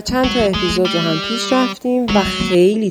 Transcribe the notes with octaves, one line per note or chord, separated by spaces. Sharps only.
A3
F#3 G#3
A#3
G#3 A#3
A3
G3
F#3 G#3
G3
A#3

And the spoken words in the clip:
چند تا اپیزود رو هم پیش رفتیم و خیلی